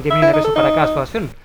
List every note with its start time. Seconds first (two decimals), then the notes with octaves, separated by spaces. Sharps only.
0.10 E5
0.21 E4
0.33 D#4
0.44 A4
0.55 D#4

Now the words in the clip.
10 millones de pesos para cada asociación.